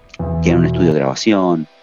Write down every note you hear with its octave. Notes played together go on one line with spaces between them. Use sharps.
E2
B2
E4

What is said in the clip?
tienen un estudio de grabación.